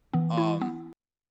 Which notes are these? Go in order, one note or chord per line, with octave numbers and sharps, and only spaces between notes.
E3 B3
E4
B3